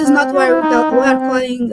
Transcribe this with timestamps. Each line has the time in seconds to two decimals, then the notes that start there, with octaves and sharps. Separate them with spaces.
0.04 C4
0.19 C4
0.34 F#4
0.47 E4
0.62 D#4
0.91 C4
1.20 C4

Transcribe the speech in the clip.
is not what we, call, we are calling